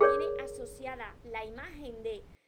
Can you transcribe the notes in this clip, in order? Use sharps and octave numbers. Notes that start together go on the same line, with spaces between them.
G#4 A#4 C#5 D5